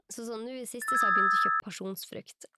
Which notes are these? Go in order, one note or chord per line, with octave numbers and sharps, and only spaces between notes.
A6
E6
G#6
D#6
A6